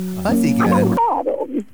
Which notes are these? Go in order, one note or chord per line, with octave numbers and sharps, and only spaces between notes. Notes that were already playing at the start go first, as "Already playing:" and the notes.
Already playing: F#3
A#3 C#4
F#3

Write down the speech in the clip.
Az igen. Három.